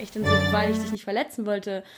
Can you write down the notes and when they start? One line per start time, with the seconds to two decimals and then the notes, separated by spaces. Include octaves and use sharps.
0.22 F#2 D3 D5 D6 A6
0.54 A3